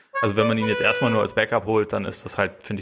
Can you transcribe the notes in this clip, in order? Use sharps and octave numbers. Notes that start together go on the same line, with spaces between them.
C#5
D5
B4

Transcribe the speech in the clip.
also wenn man ihn jetzt erstmal nur als Backup holt, dann ist das halt, finde